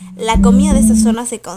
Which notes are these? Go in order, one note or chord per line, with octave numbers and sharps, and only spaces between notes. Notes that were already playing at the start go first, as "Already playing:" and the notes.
Already playing: F#3
G3
A3